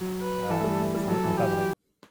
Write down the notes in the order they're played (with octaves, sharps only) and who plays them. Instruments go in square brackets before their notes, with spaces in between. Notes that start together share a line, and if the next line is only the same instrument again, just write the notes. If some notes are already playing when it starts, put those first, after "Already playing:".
Already playing: [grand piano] F#3
[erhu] B4
[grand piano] E3 [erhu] A4
[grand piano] A3
G3
A3
G3
[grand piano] F#3 [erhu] A4
[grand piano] E3
[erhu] G4